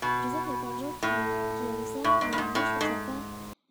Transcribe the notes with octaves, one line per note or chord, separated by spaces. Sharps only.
B2
A2
A2
G#2
G2
G#2
A2
G#2